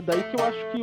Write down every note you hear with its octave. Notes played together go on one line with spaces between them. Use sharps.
A3 D#4 G4
A3 D#4 G4